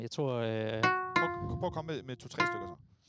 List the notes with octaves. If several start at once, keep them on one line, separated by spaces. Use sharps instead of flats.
F#4
F4
F4